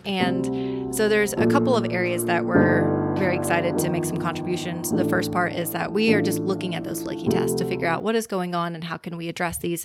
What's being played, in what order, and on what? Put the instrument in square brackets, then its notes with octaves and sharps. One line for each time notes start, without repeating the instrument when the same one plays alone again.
[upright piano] D2 C3 G3 C4
A#1 A#2 A3
G1 G2 D3 A3 D#4
G1 F2 D#3
A1 A2 A3 D4
A1 A2 A3 D4 F4
D2 C3 F3 A3